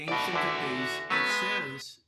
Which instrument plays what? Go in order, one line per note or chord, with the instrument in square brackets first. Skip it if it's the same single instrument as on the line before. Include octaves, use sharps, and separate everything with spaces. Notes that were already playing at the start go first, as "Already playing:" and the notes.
[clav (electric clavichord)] C2 B2 [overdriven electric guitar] F#4 D5
[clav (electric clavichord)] E2 D3 E4
[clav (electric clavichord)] F#3 A3 C#4 [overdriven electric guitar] B3 B4
[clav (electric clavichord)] G#3